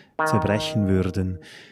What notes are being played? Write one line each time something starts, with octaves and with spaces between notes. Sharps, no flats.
D#3